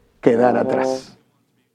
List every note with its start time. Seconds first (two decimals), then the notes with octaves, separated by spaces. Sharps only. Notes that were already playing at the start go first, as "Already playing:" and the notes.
0.30 G2
0.63 C3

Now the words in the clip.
quedar atrás.